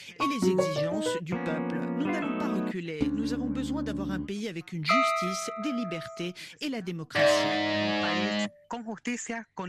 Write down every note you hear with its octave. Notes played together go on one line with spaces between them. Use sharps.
C#6
F#3
C#5
D5
D#4
B4
F3 A#3 B3 C#4
G3 B3 F4
F#3 A3 B3 D#4 E5
D2 C#4 D4
E5 D#6 E6 C7 D7
G#2 D5 E5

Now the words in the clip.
et les exigences du peuple. Nous n'allons pas reculer. Nous avons besoin d'avoir un pays avec une justice, des libertés et la démocratie.